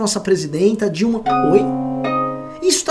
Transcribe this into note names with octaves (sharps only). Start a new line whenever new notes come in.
C#3 C4 F#5 D#6
D#4 D#5 D#6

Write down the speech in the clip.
nossa presidenta, Dilma. Oi? Isso está